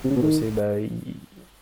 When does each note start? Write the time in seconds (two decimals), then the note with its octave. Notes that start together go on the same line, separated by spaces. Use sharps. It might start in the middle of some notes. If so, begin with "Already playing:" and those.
0.04 C3
0.10 C#3
0.16 B2
0.22 D#3